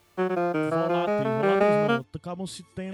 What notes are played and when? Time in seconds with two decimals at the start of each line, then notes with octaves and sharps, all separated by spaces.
0.18 F#3
0.29 F#3
0.36 F3
0.54 D#3
0.72 E3
0.90 F3
1.07 G#3
1.25 A3
1.43 G3
1.61 G#3
1.89 A#3